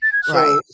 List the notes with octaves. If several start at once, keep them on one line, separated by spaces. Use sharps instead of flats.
A6
G#6
F#6
E6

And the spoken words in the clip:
so Right.